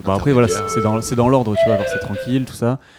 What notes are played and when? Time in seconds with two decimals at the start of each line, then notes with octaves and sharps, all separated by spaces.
0.47 A4
1.55 E5
1.67 D5
1.77 C5
1.90 B4
2.13 C5